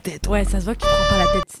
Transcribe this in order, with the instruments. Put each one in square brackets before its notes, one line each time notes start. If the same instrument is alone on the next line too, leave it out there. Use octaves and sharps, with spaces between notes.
[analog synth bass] F#1
[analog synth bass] D1 [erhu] D5